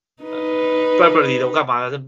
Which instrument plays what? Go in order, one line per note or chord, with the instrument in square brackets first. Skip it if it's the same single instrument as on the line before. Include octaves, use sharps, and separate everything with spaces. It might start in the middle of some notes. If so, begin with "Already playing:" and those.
[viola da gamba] D#4 B4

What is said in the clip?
呃 Burberry 的，我干嘛的？